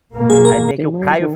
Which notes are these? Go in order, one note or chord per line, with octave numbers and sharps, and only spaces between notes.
B2 A#3
G#4
A#4